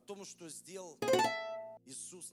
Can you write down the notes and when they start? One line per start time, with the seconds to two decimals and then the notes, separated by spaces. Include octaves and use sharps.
1.02 G#4
1.08 C5
1.13 F#4
1.19 A5
1.24 E5